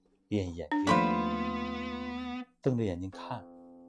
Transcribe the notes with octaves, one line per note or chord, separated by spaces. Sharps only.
D4
D#2 F3 A3 B3 F4 A4 C5 B5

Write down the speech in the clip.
练眼睛，瞪着眼睛看，